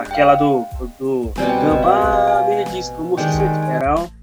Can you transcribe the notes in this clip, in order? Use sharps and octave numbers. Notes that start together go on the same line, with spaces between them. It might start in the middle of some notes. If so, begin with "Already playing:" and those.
Already playing: G#3 D4 G4
G5
F5
B2 G3 C4 G#5
G5
D#5
F5
G4
F5
G#5
D#3 G#3 D4 G4 G5
G#5
G#5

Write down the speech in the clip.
aquela do, do Gambá me diz como você sente. Era